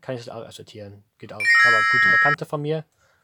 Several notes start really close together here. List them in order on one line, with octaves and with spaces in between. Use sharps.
D7 A#6 C7 E6 G#6